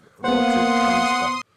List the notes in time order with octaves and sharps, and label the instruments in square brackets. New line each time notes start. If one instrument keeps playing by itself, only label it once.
[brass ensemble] A#3 F5 [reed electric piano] B3 C5 [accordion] F#5 [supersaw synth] C6 D#6